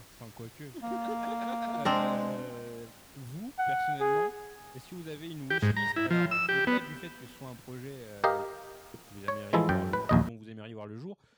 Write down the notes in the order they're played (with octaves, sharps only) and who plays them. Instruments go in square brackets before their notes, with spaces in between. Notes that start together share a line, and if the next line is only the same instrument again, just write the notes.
[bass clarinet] A#3
[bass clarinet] G#3 [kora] C4 D4 A#4
[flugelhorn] F#5
G#4
[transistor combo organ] G4
G#2
A#5
E4
F3
E6
G4
B3
[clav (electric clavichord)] G4 A#4 D#5 F5
C#5
E3 F3 G#3 E4 A4
F#2 G5
B4
A#1 D#2 D#5